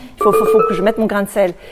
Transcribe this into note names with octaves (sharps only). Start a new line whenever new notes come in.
G#4
A4
A4
A#4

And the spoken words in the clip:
Il faut, faut, faut, que je mette mon grain de sel.